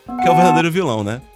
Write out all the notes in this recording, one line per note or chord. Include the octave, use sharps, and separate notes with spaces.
B3
F#5
F#4
A5
B3 A5